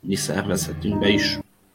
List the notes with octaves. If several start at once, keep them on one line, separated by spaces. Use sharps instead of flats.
D3
G3
D3
E2
E2
E2
G#2 D#4
G#3 D4
D#4
D#3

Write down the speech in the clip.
mi szervezetünkbe is